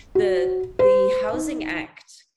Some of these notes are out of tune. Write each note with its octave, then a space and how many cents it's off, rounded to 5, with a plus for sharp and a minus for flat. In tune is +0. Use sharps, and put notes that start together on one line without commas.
F#4 +5
C5 -35
D#4 +15